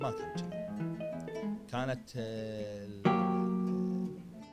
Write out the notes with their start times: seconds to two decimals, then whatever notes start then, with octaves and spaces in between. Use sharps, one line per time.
0.01 A4
0.19 G#4
0.35 F3
0.52 D#5
0.68 G#2
0.80 E3
1.00 D#5
1.13 E2
1.28 A4
1.42 G#3
3.05 F#3 A#3 G4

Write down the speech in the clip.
ما كان كذي. كانت آه، ال- ال-